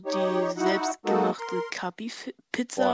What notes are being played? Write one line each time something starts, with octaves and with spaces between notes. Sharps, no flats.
D#4 G4 C#5
D#4 E4 F#4 F#5
G#3 A#3 B3 D#4 F#4 A4
A#4 C6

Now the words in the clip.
die selbstgemachte Kapi-Pizza